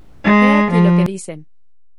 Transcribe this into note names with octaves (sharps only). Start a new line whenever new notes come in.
G#3
F3